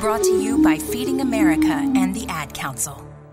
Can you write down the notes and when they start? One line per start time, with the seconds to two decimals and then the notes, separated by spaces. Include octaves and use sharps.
0.05 G#4
0.22 F#4
0.39 C#4
0.56 D#4
0.88 G#4
1.06 F4
1.23 C#4
1.39 D#4
1.56 D#4
1.73 C#4
1.90 C4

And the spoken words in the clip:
Brought to you by Feeding America and the Ad Council.